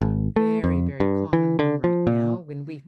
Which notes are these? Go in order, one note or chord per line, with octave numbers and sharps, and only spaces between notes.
G#1
A3
F2
G2
E3
D3
F3
A#2